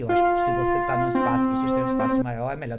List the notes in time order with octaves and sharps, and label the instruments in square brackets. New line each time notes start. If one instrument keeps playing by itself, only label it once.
[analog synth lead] F4
C4
C4